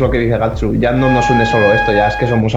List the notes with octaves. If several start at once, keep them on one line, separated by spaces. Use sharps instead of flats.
G#5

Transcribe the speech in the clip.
lo que dice Gatsu. Ya no nos une solo esto, ya es que somos